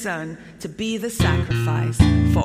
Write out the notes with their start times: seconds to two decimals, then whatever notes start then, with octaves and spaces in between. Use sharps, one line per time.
1.19 F2 B2 F3
1.50 A#2
1.99 E2 A2 D4